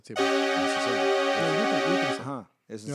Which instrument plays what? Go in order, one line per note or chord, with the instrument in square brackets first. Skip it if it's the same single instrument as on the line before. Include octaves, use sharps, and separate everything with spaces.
[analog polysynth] C#4 G4 C#5 D#5 F#5